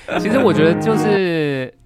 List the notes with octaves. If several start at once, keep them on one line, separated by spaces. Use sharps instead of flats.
F3 G#3 D#4
G#2
F3 G#3
D#3
A#3 D#4 F#4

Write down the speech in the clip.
其实我觉得就是，